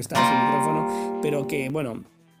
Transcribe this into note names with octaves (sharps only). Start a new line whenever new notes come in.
G3 A#3 F4 A#4 C5